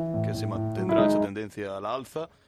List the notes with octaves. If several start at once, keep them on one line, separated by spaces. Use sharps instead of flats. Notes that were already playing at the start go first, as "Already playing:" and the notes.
Already playing: E3
A2
A2
A2
F#3
E4
G#3 D#4